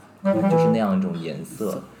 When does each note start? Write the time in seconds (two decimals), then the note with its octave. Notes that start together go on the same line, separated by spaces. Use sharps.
0.24 G3
0.32 A2
0.40 G3
0.48 E3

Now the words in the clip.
可能就是那样一种颜色，